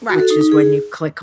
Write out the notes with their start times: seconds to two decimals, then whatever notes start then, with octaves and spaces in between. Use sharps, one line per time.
0.09 F#4
0.20 A4
0.30 D#4
0.41 D#4
0.52 G#4